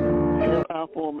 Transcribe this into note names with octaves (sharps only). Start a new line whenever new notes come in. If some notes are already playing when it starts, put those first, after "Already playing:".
Already playing: D#2 D3 F3 D5
D3 F3 D#5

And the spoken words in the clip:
held out for them.